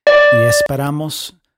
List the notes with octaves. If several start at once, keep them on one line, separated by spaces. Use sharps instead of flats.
D5